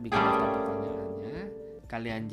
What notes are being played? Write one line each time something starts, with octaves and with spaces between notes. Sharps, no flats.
G3 A3 A#3 C#4 G4 G#4